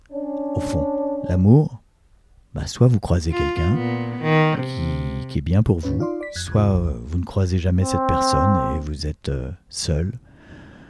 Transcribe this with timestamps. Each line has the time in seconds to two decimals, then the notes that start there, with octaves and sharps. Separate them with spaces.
0.12 C#4 D4
3.31 F4
3.72 A#2 B3
4.22 D#3
4.59 C3
5.83 G#2 C#4 B4
5.99 D#4 F4 D5 C6
6.21 D5 B6
6.36 F2 F#6 G#6
6.53 E2 C3 F4
6.71 A#1 D#2
7.80 C4